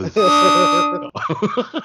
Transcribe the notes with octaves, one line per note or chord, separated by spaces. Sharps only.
D4 D#6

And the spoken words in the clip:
ist, ja.